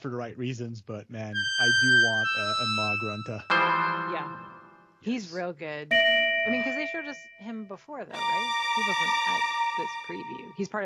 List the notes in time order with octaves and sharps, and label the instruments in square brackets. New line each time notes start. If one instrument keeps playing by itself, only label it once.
[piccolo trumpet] G6
E6
[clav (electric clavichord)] E3 F3 G3 C5
[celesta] E5 A#6 D7 F#7
[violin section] A#5 D6